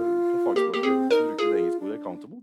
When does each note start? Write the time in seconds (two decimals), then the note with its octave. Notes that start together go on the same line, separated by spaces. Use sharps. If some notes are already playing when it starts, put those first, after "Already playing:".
Already playing: F4
0.56 A#3 G4
0.74 A#3 G4
0.83 C4 G#4
1.11 D#4 A#4
1.38 F4 G#4
1.79 D4